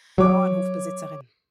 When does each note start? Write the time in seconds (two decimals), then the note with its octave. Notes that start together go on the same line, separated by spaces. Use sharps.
0.18 F#3 C#5 D6